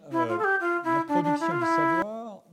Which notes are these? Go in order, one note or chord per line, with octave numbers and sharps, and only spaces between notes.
E4
F4
A4
G4
F4
E4
D4
D4
E4
F4
E4